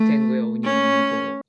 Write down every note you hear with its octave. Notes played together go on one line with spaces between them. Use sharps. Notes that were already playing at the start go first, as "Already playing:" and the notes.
Already playing: A3
C#4